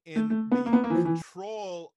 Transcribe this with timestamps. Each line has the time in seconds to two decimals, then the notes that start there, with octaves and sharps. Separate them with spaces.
0.16 A3
0.30 A3
0.52 B3
0.66 A#3
0.73 B3
0.84 A#3
0.90 E3
0.94 F3
1.05 E3